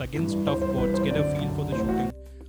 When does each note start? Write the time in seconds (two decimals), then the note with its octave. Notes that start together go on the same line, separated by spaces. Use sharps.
0.14 E3
0.19 G2
0.47 E3 C5
0.50 G2
0.61 C5
0.78 G2 E3 B4
0.94 C5
1.09 F#2 D3 D5
1.41 F#2 D3
1.72 A2 E3 C5
1.89 F#4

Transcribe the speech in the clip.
against tough bots. Get a feel for the shooting.